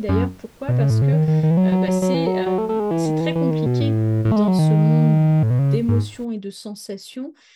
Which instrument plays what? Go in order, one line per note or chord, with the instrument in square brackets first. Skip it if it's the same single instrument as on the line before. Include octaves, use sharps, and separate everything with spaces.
[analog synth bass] F#2
B2
C#3
A2
C#3
D#3
D#3
D#3
E3
F#3
F#3
F#3
F#3
E3
F#3
F#3
A3
A3
G#3
E3
D#3
E3
E3
D#3
B2
A2
A2
A3
G#3
F#3
D#3
A2
B2
C#3
G#2